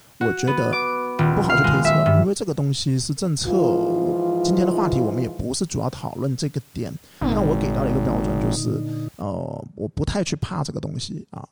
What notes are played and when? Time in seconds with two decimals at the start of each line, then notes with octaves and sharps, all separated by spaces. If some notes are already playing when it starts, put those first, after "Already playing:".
0.21 F#4
0.47 B3
0.73 D6
1.19 D#1
1.49 F5
1.64 G#3
1.85 E5
2.06 G2
3.47 G#2 E3 F3 F4
7.21 G#1 A#2 D3 D#4